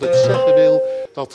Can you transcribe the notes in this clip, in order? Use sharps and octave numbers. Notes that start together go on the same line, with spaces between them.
F3
C3
B2
C4